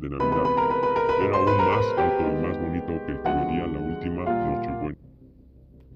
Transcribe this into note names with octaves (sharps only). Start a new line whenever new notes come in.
C3 E3 G#3 B3 B4 B5
B4 B5
B4 B5
A#4 A#5
B4 B5
B4 B5
A#4 A#5
B4 B5
B2 G#3 B3
C5 C6
B4 B5
A#4 A#5
B4 B5
G4 G5
D#3 G#3 B3
D3 F3 G#3 B3 F#4 F#5
A#2 G3 A#3 F4 F5